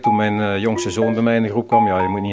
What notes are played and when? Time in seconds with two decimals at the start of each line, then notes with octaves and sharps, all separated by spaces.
0.04 G#5
0.76 F4
1.02 D5
1.72 G#5
2.00 A#5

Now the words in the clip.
toen mijn jongste zoon bij mij in de groep kwam. Ja, je moet niet